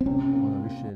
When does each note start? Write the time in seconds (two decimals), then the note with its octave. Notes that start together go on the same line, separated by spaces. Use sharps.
0.01 C4
0.06 C3 C#4
0.33 A#3
0.58 F4